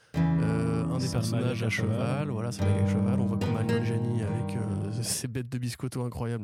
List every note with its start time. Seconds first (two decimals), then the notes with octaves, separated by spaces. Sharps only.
0.14 E2 C#3 E3
0.96 G2 E3
1.78 G2 D#3
2.59 G2 D#3
3.41 G#2 B3
3.46 D#3
3.69 A#3
4.22 G2 D#3